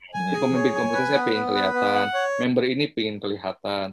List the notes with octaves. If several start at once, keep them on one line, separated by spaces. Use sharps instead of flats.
G#5
G#4
C#5
G#5
B4
B3
B3
B4
B3
F#5
C#5